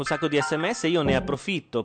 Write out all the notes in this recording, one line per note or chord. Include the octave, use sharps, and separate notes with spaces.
D#6 E6 G6 A6 C7 D7
G5 A#5 C6 F6 F#6
E6 A6
G1 F#3 G#3 G5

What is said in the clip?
un sacco di sms, io ne approfitto